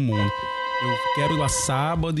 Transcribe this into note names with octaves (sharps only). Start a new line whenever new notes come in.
C5 B5